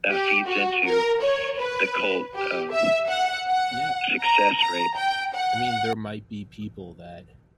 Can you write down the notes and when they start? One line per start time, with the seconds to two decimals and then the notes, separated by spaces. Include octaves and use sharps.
0.10 G4
0.48 F#4
0.85 A#4
1.23 C#5
1.60 B4
2.35 G4
2.72 E5
3.10 F#5
3.48 F#5
4.22 A#5
4.60 A#5
4.97 G5
5.34 F#5